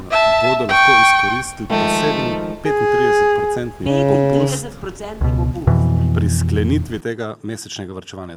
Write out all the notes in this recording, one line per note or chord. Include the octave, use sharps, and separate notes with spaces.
E5 A5
G5 C#6
D#3 F3 G#3 A3
G#4
C#3
C#2 B2
F2 B2 E3